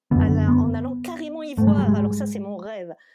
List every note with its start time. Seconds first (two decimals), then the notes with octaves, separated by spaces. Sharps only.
0.11 F#2 D3 B3
0.48 B3
1.57 G#2 A3
1.67 G#3
1.78 G3
1.88 G#3